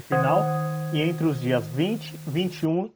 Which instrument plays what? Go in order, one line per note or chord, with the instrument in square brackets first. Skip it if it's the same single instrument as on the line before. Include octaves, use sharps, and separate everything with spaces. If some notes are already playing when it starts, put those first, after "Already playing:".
[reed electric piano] D#3 C5 F#5 D#6 G#6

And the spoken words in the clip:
final, e entre os dias 20, 21